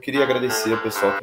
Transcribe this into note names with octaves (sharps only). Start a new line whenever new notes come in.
A#2
A2
G#2
G2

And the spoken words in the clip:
queria agradecer ao pessoal que